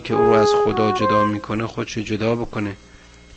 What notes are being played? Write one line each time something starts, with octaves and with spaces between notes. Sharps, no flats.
G#4
F#4
C5